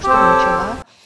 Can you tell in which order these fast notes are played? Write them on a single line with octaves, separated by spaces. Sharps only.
G4 C4 C5 A4 C#5